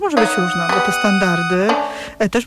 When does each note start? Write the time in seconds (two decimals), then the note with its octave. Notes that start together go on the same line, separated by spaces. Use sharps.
0.17 D#4 C#5 F5 F#5 D#6
0.69 G3 B3
1.69 A3 C#4 D4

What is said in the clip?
może być różna, bo te standardy e, też